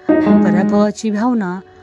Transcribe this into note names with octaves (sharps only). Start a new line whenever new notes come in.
D#4
G#3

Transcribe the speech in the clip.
पराभवाची भावना